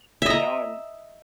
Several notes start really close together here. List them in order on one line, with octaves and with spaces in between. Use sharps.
E5 D#5 A#5